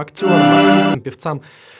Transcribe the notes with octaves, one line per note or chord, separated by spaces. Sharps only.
E3 G3 D4 F5 E6 F#6